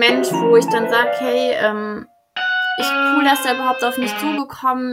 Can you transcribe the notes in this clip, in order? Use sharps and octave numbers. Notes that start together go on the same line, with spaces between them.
F#4 G4 C5 D#5 E5
D#3 F3 A3 C#4 E4 A#5
A4 A5
B4 C5 E5
D5 F5
F#5
C#4
C5
G#3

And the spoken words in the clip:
Mensch, wo ich dann sage, hey, ähm, ich cool, dass der überhaupt auf mich zugekommen